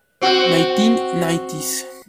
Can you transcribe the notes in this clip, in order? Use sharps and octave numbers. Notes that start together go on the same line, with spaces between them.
C4 F#4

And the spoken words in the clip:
1990s,